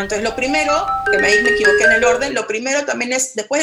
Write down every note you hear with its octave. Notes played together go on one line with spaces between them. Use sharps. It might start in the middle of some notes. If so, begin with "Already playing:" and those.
Already playing: A#6
D#5
G5
G5
G5 E6
G5 E6
G#4 G6
A#6
G#4
A#6
G#4 A#6
G#4 G#6
D#5 G6
B4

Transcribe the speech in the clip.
Entonces, lo primero, que me, me equivoqué en el orden, lo primero también es, después